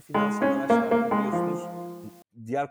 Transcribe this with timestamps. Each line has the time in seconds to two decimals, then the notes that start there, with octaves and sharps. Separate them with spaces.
0.14 G#3
0.42 C#4
0.70 A#3
0.91 A#3
1.11 G#3
1.32 F3